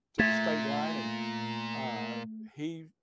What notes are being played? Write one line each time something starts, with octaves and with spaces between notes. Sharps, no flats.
A#2 A3 G#6 A6 B6